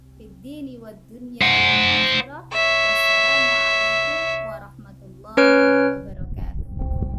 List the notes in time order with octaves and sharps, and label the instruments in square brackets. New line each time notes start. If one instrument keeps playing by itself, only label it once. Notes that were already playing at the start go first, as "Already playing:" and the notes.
[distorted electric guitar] C5 F#5
[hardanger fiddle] C#5 E5
[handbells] C#4 B4 C#5 F6 D7